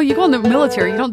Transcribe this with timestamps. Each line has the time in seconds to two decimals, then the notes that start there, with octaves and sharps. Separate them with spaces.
0.10 A3
0.45 B3
0.81 A3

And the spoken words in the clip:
you go in the military, you don't